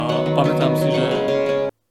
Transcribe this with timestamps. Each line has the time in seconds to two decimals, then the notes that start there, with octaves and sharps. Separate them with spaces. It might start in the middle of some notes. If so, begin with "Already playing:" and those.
Already playing: D#3 C#5
0.09 F#3 B3 F#5
0.26 D#3
0.44 F#3 B3
0.61 D#3
0.78 F#3 B3
0.94 C#3 F#5
1.11 G#3 C#4 F5
1.28 C#3 F5
1.46 G#3 C#4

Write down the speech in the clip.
a pamätám si, že,